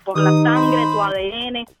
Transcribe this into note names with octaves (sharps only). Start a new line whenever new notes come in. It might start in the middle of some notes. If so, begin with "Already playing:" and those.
D#3 D#4 G4 B4 D#6
C5 B5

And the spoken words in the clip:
por la sangre, tu ADN,